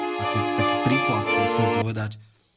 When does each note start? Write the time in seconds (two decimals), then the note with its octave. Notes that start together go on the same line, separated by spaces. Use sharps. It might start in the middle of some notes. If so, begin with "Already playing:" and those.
Already playing: D4 F4 G#4
0.23 D5
0.58 D5
0.92 D5
1.26 A#3 D4 F4 A4 D5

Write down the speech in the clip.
ako taký príklad chcem povedať,